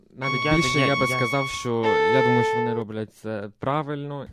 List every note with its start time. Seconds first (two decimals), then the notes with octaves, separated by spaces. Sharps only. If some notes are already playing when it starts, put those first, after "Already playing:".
0.23 C#6
1.83 A4